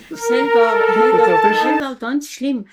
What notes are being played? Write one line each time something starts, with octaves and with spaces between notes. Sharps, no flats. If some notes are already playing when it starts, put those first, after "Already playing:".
A#4
A4
A5
D#4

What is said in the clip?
Selber, selber, selber ganz schlimm.